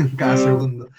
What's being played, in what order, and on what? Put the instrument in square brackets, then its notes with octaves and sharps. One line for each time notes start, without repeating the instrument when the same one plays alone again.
[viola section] G3 C4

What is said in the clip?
cada segundo.